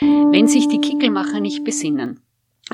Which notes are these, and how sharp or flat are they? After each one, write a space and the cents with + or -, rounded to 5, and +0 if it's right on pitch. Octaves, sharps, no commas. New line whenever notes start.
D4 +0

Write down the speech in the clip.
Wenn sich die Kickelmacher nicht besinnen,